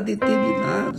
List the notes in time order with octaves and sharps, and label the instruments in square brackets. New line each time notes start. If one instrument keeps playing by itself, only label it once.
[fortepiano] C4 [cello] C5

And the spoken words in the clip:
determinado,